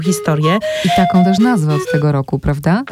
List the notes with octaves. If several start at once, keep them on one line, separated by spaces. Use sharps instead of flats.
G#4
C#6
D#5
F5
F5
G#4
F#4
B4